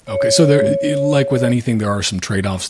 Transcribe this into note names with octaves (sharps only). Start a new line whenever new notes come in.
C#5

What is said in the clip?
Okay. So there, like with anything, there are some trade-offs.